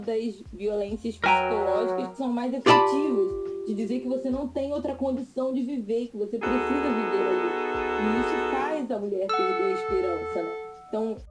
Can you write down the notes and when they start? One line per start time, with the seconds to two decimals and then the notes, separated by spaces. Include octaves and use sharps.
1.24 F#3 A#4 B4 E5 G5 G#5 A#5
2.66 F4 G4 D5 D#5 A5 B5
6.42 B3 D#4 F#4 G#4 A4
9.29 A4 F#5 E6